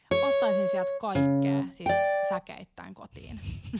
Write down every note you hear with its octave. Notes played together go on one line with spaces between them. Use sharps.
C#5
C#3
D5 G5